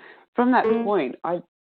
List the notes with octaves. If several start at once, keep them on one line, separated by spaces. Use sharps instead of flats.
A3
A#3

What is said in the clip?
from that point, I